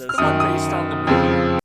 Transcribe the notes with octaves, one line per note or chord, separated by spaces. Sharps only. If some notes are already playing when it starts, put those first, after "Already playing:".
F6
F#2 D#3 D#6
D#6
F2 C#3 F3